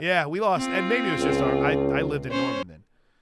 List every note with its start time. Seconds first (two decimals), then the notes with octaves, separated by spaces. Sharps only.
0.57 C4 F4
1.18 C#2
2.30 C#4 C5 C#5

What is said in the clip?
Yeah, we lost, and maybe it was just our. I I lived in Norman then,